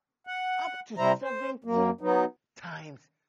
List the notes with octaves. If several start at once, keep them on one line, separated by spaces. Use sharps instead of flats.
F#5
C3 G3 E4 C5 A#5
C5
F#2 A#3
F#3 B3 D#4